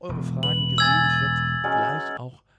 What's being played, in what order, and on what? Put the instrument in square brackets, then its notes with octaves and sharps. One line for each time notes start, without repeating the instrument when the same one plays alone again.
[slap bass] E1
[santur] B4 [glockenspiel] F#7
[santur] E5 G#5 D#6 [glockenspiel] E6 G#6 A6
[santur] F#3 G#3 C#4